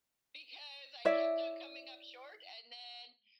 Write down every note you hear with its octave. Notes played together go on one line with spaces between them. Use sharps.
E4 C#5 D5 E5